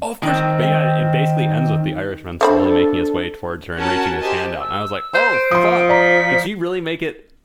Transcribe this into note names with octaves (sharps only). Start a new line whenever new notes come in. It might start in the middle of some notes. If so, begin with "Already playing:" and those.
D#3 C4
A3 C4 D4 A4 B5
C#4 F#4 A#4 F#5 A5
G4 C5 D#5 G#5 A5
E6
C5
D7
F3 C6 D#6
D5 A#5 B6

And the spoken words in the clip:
Oh, of course. But And- yeah, it basically ends with the Irishman slowly making his way towards her and reaching his hand out. And I was like, oh, fuck. Did she really make it